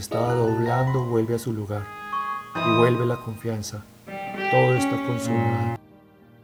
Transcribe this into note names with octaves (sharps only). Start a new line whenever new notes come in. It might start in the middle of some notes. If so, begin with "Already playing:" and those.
E4 G#4 D5 D#5 F5
B2 F#4 A#5 F#6
A5
C5 E5 F#5 G5 A#5 A#6
B5 C6
G#4
C#6
E3 D4 E4 B4 C5 D#5 C6 D#6
G3
G4
C#4
A#2